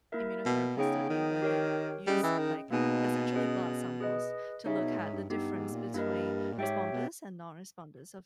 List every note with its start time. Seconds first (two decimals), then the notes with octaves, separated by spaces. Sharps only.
0.12 A#3 E4 A#4 E5
0.46 B2
0.77 C#3 B3 D#4 G#4 C#5 G5
1.10 D#3
1.42 G4 A#4 C#5 G5
2.07 G3 C#4 E4 G#4 D#5 G5
2.23 E3
2.38 D#3
2.71 B2 A#3 D#4 G#4 D#5 G#5
3.35 C#4 G#4 D#5
4.00 G#4 B4 D#5
4.65 C#3 D#4 G#4 C#5 E5
4.81 B2
4.98 G#2
5.13 G2
5.30 G2 B3 D#4 G4
5.51 G#2
5.73 A#2
5.94 G2 A#3 E4 A#4 D#5
6.53 A#2
6.59 G#2 G4 C#5 E5 G5
6.92 B2